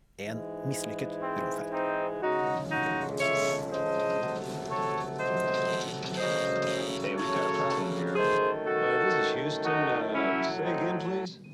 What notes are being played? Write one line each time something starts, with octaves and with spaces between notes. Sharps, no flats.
G#2 E3 G#3
C4
C4 D#4
C#3 G#3 D#4 F#4
D#4 F#4
C#5 E5
C5 D#5
C3 F#3 A3
A4 C#5
C5 D#5
F#2 C#3 F#3 A3 C5 D#5
A4 C#5
F#2 D#3 A3 G#4 C5
F#4 A4
D#4 F#4
A2 F#3 A3 C#4 E4
C4 D#4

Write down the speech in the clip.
En mislykket romferd. Hey, we've got a problem here. Uh, this is Houston. Uh, say again, please.